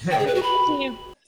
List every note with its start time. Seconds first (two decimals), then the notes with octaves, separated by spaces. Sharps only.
0.11 G5
0.19 G#4
0.27 B4
0.35 F#4
0.43 B5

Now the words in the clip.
bueno. Sí.